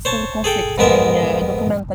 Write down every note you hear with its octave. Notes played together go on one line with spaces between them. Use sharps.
C5 C#5 A5
G#4 A4 G5
F2 G#2 G#3 B3 A#4 E5